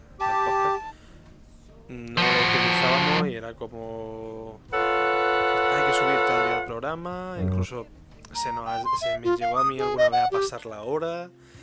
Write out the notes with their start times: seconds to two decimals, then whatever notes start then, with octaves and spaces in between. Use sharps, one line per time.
0.20 G4 A5
2.18 F3 F#4
4.72 F4 A4 B4 C#5 F#5
7.37 F#2
8.35 A#5
8.66 G5
8.85 C6
9.01 E5
9.24 F4
9.41 F5
9.55 D#6
9.78 G#4
9.97 D#5
10.12 F#5
10.31 G4